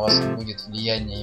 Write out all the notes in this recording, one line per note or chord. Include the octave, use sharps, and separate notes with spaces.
C3 F3 A3